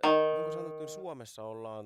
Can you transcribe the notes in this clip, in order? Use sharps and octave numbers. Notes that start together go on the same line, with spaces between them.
D#3